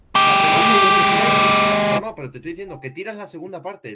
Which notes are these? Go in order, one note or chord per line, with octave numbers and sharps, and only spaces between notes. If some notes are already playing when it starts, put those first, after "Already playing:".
G#3 G4